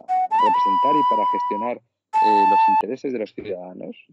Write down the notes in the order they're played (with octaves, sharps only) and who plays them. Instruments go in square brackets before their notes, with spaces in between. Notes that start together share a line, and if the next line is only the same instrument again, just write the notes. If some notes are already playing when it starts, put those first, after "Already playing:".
[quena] F#5
A5
B5
A5
B5
A5